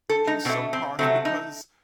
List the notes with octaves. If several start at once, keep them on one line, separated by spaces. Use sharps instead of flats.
A4
D#4
B2 A3 C4
C4
C3 F#3 A3 C4
D#4